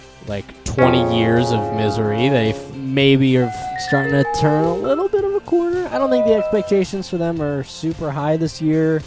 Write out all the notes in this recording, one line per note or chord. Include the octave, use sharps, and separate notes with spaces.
F2 C#3 C#4
F#5
F#5
A#6
A6
A#4
G#5
A#4
G4
E6
D#5
B4
E6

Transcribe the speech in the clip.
like 20 years of misery. They f- maybe are f- starting to turn a little bit of a corner. I don't think the expectations for them are super high this year.